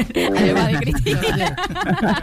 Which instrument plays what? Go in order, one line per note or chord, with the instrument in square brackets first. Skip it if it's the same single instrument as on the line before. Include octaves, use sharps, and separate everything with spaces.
[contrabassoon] F2
G2
F#2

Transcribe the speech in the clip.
Además de Cristina.